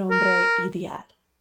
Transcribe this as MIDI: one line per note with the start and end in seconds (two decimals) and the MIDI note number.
0.11 0.66 70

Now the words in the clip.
hombre ideal